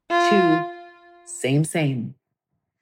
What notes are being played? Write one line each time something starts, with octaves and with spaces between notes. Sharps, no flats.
F4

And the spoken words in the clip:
to same, same.